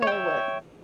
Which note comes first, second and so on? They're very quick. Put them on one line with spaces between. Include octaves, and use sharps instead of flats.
C#5 G5 E5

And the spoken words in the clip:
really work.